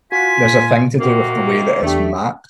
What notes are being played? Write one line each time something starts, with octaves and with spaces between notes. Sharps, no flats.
F4 F#4 F#5 G#5 B6
A#2
C3 D#3 A#3 F#4
E2 A3 D4 G4 E5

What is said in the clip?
there's a thing to do with the way that it's mapped.